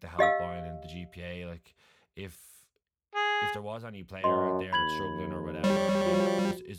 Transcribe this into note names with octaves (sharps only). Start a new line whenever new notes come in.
G4 D#5 F5 E6
G#4
F#2 D#5 C6
D#2 B5 G#6 F#7
G3 C#5
F3 F#4